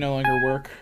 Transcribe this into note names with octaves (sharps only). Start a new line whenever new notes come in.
G#5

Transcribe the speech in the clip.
no longer work